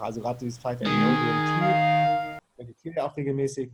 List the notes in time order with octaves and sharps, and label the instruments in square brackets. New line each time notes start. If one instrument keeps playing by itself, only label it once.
[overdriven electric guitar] D#3 [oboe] G#4
[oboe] F5